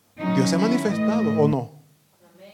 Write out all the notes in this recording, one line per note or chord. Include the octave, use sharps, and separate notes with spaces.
D#3 F#3 C#4 D#4
E4
A2 E3 A3 D#5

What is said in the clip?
Dios se ha manifestado o no.